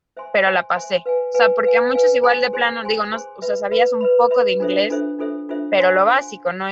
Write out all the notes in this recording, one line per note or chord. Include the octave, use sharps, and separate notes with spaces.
C5 E5 G#5 C6
C5 E5 G#5 C6
C5 E5 G#5 C6
B4 F5 G#5
B4 F5 G#5
B4 F5 G#5
B4 F5 G#5
G#4 C5 G#5 C6
G#4 C5 G#5 C6
G#4 C5 G#5 C6
G#4 C5 G#5 C6
B4 E5 B5
B4 E5 B5
B4 E5 B5
B4 E5 B5
D4 F4 A4 C5 E5
D4 F4 A4 C5 E5
D4 F4 A4 C5 E5
D4 F4 A4 C5 E5
C5 F5 G#5 C6
C5 F5 G#5 C6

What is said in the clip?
pero la pasé? O sea, porque a muchos igual de plano, digo, no, o sea, sabías un poco de inglés, pero lo básico, ¿no?